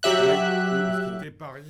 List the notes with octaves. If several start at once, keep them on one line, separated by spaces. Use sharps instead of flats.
F#3 G4 E5 F#6